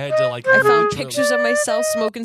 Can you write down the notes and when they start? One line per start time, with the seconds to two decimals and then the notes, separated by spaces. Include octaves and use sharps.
0.10 D#5
0.46 C5
0.64 G#4
1.15 D5
1.68 D#5